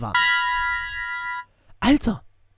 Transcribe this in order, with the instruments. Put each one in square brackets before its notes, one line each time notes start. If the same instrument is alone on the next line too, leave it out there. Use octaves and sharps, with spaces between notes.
[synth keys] B5 F6 G#6 A#6 B6